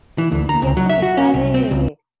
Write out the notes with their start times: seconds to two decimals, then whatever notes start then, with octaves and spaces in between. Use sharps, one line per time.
0.18 E3
0.32 D2
0.49 A#5
0.62 C#2
0.77 F#3
0.89 E5
1.02 F#4
1.17 C#4
1.34 C2
1.54 C4
1.71 C#2